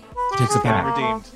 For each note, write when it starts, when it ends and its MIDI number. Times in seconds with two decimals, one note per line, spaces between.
0.17 0.30 71
0.32 0.49 67
0.49 0.61 68
0.67 0.81 57
0.82 0.97 58
1.01 1.14 57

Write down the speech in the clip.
She takes it back. redeemed.